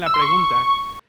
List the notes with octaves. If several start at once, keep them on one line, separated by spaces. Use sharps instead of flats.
E6
C6
C#6